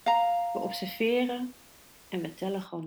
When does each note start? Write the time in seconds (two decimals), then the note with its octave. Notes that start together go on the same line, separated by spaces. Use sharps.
0.06 F5 A#5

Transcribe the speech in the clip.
We observeren en we tellen gewoon